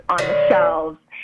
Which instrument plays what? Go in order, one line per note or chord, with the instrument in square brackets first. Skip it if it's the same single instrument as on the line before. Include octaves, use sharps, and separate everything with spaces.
[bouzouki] B2 D3 D#3 F#3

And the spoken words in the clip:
on the shelves,